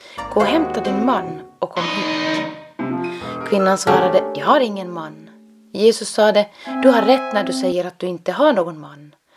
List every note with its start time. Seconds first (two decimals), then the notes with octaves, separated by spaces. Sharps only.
0.17 G#1 A#3 D5 A#5
0.40 D#2 G#3 F#4 C5 D5 F5 F#5
0.85 C4 C5
1.77 E2 D#4
2.79 C3
2.91 F3
3.04 D#7
3.20 E1
3.40 A#4
3.59 E6
3.87 A3 A#3 C#4 D4 G4
6.67 C4 E5 G#5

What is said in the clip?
gå och hämta din man och kom hit. Kvinnan svarade, jag har ingen man. Jesus sade, du har rätt när du säger att du inte har någon man.